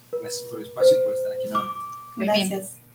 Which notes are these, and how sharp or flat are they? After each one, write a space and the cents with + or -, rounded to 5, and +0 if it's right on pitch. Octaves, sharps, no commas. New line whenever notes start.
B4 -35
C5 -15
D6 -10